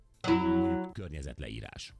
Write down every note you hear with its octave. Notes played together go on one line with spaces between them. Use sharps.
F#3 E4